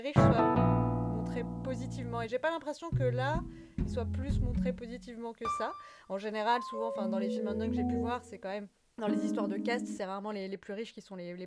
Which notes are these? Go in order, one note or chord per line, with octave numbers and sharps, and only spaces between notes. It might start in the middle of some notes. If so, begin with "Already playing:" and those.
G1 C2 A2 E3 C#5 E5
B3 E4 A4
A#1 B3 E4
B2
B3 E4
F2 G#3
E1 G#2
F#3 A3
D6
C6
C#5
A3
B4
A4
F2
B3
F#5
A#4
G#3 A3 C4 D4 D#4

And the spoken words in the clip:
riches soient montrés positivement. Et j'ai pas l'impression que là, soient plus montrés positivement que ça. En général, souvent, enfin, dans les films indiens que j'ai pu voir, c'est quand même dans les histoires de caste, c'est rarement les, les plus riches qui sont les, les